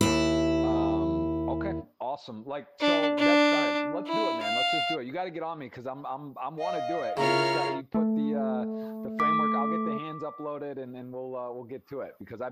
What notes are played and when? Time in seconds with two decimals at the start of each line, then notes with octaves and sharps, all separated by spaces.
0.01 D#2 E4
2.81 D4
3.18 D4
4.07 E4
4.42 F5
6.59 D#5 F5
7.17 C#3 E4 F4 A#4 C#5 A#5 F6
7.94 A3
9.19 D6 B6